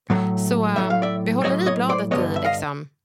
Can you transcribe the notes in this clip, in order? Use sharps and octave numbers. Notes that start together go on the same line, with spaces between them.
A2 F#3 A3
A2 F#3 A3 E5
F5
D5 E5
A2 F#3 A3 C#5 D#5
C#5 D#5
C5 D5
G2 D3 F3 G#3 B3 C#5 D#5
E5
D#5 F5